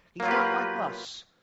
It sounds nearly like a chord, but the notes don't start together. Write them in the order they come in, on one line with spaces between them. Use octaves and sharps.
A#3 F#3 F4 G4 B4